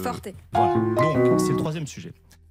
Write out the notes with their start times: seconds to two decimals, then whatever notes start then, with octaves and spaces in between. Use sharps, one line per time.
0.55 F4 F5 F#5 G#5
0.75 A2
0.96 D#5 C6 B6
1.14 B2 C4 F#4
1.31 B1 D#3